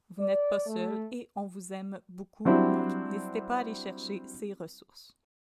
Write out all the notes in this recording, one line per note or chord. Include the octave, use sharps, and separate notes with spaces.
D5
A3
F#3 G3 C4 D4 E4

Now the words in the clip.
Vous n'êtes pas seul et on vous aime beaucoup, donc n'hésitez pas à aller chercher ces ressources.